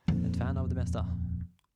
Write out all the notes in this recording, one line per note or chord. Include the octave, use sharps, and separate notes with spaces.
D#1 F2